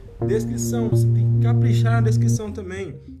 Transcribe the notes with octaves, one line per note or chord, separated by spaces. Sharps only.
A#2
A#2